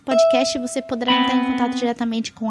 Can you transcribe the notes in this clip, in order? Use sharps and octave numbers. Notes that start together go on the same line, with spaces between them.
E5
B3 C4 B5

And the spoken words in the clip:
podcast, você poderá entrar em contato diretamente com